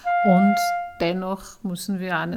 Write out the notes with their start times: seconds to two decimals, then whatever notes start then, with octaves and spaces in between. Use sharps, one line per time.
0.06 F5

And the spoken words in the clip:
Und dennoch müssen wir